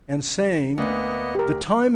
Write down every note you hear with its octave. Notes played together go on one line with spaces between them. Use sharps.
D2 A#3 B3 D#5
G4 A#4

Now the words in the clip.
and saying, The time